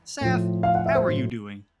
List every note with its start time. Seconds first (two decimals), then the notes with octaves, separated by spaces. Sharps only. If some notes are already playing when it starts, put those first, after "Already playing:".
0.21 A2 F3
0.63 F5
0.75 F#5
0.86 E5
0.95 C5
1.06 A2 F#3